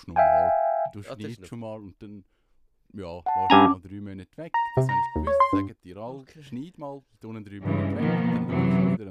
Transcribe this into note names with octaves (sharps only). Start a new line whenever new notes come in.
E5 F5 G5 G#5
F#5 A5
G2 C#4 G#5 A#5 D6
A#5
C3
A#5
D#2
C#5
C6
G2
G2 C#3 E3 G#3
B2 D#3 F3 A#3 B3
F#2 C3 E3 F#3